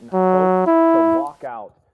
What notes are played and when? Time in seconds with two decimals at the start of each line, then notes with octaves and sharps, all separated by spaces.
0.14 F#3
0.66 E4